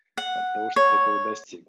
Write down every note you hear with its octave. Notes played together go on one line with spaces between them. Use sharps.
F#5
C#5